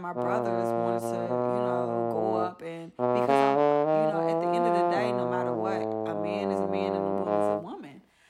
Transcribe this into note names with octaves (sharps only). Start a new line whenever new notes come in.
B2
A#2
A#2
B2
A#2
A2
B2
C#3
D3
D#3
E3
F3
B2
A2
G#2
G2
G2
G#2